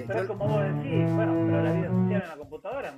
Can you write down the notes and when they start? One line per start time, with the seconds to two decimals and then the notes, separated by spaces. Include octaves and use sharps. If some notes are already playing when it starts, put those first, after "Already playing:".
Already playing: A#2
0.40 A2 D3
0.89 A#2 E3
1.37 A2
1.85 A#2 F#3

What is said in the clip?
Sí, pero Yo- como vos decís, bueno, pero la vida social en la computadora es